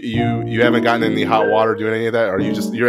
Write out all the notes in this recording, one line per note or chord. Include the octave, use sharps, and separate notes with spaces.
A#1 F5
A#3 C#4 D#4 E4 F#4
E3 F#3 C4
A#4 G6
G3 A3 C#4 D#4 G4 A4